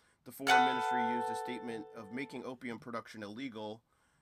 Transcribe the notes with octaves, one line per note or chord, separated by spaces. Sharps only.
A4 B4 F#5 F6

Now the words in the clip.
the Foreign Ministry used a statement of making opium production illegal.